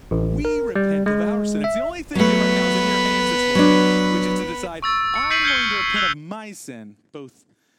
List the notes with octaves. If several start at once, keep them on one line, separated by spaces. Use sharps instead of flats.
A1
A#4
G3
G#3
E5
F#3 A3 B3 B4
F#3 D4
C#6 E6 A6
C#7
C#6 G6 B6 C7 D#7 F#7
F6 G6 G#6 C7 C#7 G7
E6 F#6 G#6 D#7 F7 G7